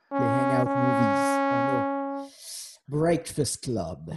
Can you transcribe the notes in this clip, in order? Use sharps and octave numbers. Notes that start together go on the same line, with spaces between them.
C#4
C#4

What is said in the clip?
les Hangout Movies. On a Breakfast Club.